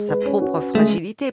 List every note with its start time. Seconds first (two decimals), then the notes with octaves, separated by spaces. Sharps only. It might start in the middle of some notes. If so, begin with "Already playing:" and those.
Already playing: G#3
0.09 B4
0.26 C#4
0.42 F#4
0.58 C#4
0.74 G#3 A3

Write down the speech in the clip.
sa propre fragilité.